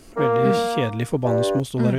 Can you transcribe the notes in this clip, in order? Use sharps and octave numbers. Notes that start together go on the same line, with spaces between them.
A#3
G2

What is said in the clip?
veldig Mm. kjedelig forbannelse med å stå der Mm.